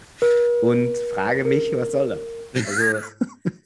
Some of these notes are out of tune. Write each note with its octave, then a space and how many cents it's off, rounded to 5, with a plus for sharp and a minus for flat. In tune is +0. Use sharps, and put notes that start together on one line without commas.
A#4 +45
A#4 -15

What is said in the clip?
und frage mich, was soll das? Also,